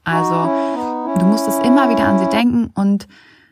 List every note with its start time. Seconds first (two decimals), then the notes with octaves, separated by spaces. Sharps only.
0.11 D#4 F#4
0.42 C#4 E4
0.74 B3 D#4
1.04 C#4 E4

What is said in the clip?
Also du musstest immer wieder an sie denken und